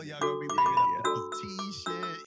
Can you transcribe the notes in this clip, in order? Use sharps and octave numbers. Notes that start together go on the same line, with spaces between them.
D4 F#4 A4 D6
D6
B5
D6
B5
D4 F#4 A4 E6
E6
D6
D4 F#4 A4 E6
E6